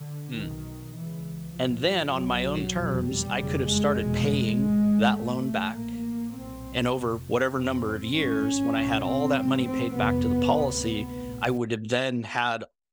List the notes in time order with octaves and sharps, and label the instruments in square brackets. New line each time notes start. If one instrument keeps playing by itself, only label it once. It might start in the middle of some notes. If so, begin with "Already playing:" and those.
Already playing: [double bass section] D3
B1 B2 D#3
C#2 C#3 E3
A1 G2 F3
B1 B2 F#3
F1 E2 B2
G3
F#1 F2 C#3
G#3
F1 E2 B2
G#3
G#1 G2
A1 G2 A3
A1 A2 A#3
B1 A#2 C4
F1 F2 C3
F#1 F2 C3 C4
G#1 G2 C#4
C2 A#2
C4
A1 G#2
C4
G1 F2 C3 B3
D2 C3
B3
A#1 A2